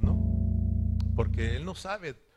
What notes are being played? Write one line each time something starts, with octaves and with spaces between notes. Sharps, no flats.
A#1 F2 G3 A3